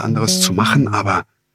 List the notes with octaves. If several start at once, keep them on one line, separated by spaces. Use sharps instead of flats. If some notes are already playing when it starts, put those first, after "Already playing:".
D3
F#3
A3
G#2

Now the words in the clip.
anderes zu machen, aber